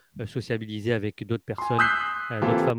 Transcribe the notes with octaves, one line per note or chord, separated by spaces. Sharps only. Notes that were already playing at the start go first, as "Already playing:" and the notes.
G#5 C6
D#6 E6 F#6 G6 B6 C7
E3 A#3 C4 F4 G4 A4